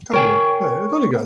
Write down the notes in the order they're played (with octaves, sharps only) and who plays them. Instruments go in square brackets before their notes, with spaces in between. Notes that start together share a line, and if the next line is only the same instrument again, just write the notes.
[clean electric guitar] A#4 G5 G#5 [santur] C#5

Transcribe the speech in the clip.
Acabou. É, eu tô ligado.